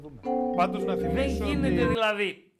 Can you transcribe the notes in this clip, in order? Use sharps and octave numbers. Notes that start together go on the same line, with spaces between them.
B3 C#4 A4 C5 F#5 G5
F#3
G4 A#4
D2 C4 F5
D3 F3 F#3 B3 D4
F2 B2 B4 C6 G6